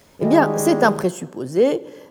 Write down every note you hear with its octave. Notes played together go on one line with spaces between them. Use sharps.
D#3 G3 G#3 F#4 D#5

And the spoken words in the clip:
Eh bien, c'est un présupposé